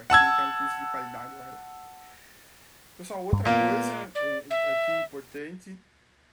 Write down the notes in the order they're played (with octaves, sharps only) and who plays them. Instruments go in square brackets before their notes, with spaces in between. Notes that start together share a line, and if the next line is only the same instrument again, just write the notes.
[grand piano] F#5 A5 E6 G#6
[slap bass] G2
[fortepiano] A#2 A#3 [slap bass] B3
[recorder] D5
E5